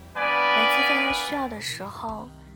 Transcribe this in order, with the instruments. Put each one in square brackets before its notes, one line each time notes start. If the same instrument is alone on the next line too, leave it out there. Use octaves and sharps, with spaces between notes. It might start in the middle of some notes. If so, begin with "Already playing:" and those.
[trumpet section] A#3 B3 D4 B4 D5 G#5